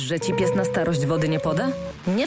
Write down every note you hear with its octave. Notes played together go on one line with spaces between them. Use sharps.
B2 G3 A#4
A#4
B4
C5
C#5
A2 F3 C#5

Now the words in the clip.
że ci pies na starość wody nie poda? Nie